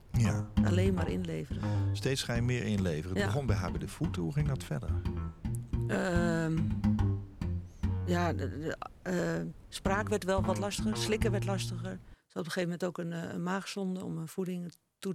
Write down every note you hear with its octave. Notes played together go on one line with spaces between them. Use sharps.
G2
G#2
G#2
G2
E2
F2
F#2
G2
G#2
G2
F#2
F#2
G2
G#2
F#2
G2
F#2
F#2
F2
F2
F2
E2
A#2
A#2
A2
G#2
G2
G#2
G2
F2
F#2
G#2
G2
G#2
A2
G#2
A2
A#2
A2
A#2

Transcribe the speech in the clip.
Ja. Alleen maar inleveren. Steeds ga je meer inleveren. Het begon bij haar bij de voeten. Hoe ging dat verder? Ehm, ja, de, de, eh, spraak werd wel wat lastiger, slikken werd lastiger. Ze had op een gegeven moment ook een, eh, een maagzonde om een voeding toe